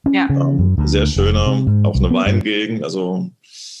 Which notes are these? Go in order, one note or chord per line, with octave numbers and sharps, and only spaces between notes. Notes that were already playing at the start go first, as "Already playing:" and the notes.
C#4
C#3
F#2
D2
F1
C3
G#2
C2
B3
G2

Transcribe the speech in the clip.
Ja. Ähm, sehr schöne, auch eine Weingegend, also